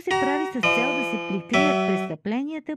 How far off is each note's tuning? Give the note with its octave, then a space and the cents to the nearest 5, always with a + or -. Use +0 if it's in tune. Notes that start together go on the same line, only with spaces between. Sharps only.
F#4 +40 A#5 +20
F3 -45 D#5 -40
F#3 +40 E5 +0 D6 -30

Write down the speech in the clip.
се прави с цел да се прикрият престъпленията,